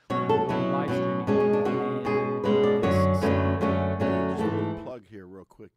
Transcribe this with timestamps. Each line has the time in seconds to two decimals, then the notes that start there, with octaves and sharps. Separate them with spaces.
0.10 B2 F#3 C#4 C#5
0.29 A4
0.49 B2 F#3 C#4 E4
0.88 B2 F#3 C#4
1.27 B2 G#3 C#4 D4
1.40 C#4
1.53 D4
1.65 B2 G#3 C#4 F#4
2.05 B2 G#3 C#4 G#4
2.44 B2 G#3 C#4 B4
2.63 D5
2.83 F#2 D3 F#3 C#4 C#5
3.21 F#2 D3 F#3 A3 C#4 B4
3.61 F#2 D3 F#3 A3 C#4
4.00 F#2 D3 F#3 A3 C#4
4.38 G#2 E3 A3 A4